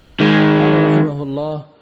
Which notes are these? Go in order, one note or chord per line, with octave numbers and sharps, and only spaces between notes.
D#3 G#3